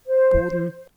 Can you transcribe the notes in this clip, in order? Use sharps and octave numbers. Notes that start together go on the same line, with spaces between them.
C5